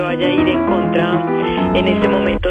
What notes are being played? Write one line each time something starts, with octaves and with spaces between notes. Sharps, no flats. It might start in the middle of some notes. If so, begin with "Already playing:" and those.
Already playing: D#3
B3
B2 D4
E2 D#4
C#4 E4
G#3 F4
E3
E3
E3 F4
B3 G4
F3 A4
F#2
G#3
G#3
C#2 B4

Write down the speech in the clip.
vaya a ir en contra en este momento